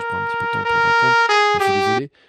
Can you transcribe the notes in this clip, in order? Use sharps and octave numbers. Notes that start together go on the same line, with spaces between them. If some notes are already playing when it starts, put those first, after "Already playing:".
Already playing: A#4
A#4
G#4
G4